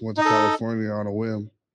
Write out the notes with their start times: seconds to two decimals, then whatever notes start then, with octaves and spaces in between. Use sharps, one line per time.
0.17 D#4
0.21 D#5
0.25 A4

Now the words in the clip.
Went to California on a whim,